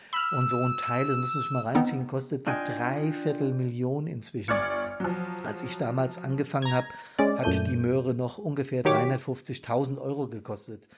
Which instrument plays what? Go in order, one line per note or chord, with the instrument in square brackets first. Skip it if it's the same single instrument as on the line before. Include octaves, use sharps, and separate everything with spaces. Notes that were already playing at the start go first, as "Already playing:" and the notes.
[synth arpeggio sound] B5 F6 [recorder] E6
[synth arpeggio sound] B3 C4 D#4
[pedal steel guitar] D4 F4 D#5 G5 G#5
[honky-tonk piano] G1 D5 C#6 F6 G#6 C#7
F3 F#3
[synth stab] A#5 G#6
G#3 C#4 D5
F#2 A#2 A3 G6 D#7
D#3 F#3 G4 C#5 D6 B6